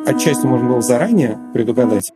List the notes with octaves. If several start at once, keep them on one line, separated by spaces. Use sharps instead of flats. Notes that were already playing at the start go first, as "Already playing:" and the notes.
Already playing: D#4
B3
B3
D#4
B3
B3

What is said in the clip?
отчасти можно было заранее предугадать.